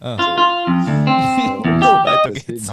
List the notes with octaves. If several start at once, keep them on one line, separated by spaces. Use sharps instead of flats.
F4
F4
F2
D2
C4
E2
G4
D#5